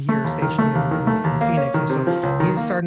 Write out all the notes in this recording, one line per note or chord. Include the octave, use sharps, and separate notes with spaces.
A3
D#2
D#3
A3
D#2
D#3
A3
D#2
A#3
C#4
D#3
C3
F3
C#2
D#3
A#3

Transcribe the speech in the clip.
here stationed in, in in Phoenix, and so he's starting